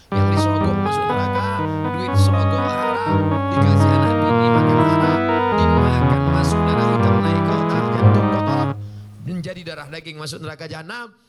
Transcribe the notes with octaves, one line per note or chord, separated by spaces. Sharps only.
G2 G3
D#4
E2 G3
G#4
G2 B3
B4
D#3
B3
G2 C#4
D#5
B3
A#4
G2 D#3
C#4
G2 C#3
D#4
A#3
A#2
G2 D#3
E4
B3
A#4
E2 G#3
B2
C#3
E2
G#3
A#2
G2 G3
E3
G#3
A#2
G#2 G3
D#4
C#3